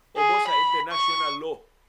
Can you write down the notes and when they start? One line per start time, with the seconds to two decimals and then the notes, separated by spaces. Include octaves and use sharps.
0.17 G#4
0.47 B5
0.92 C#6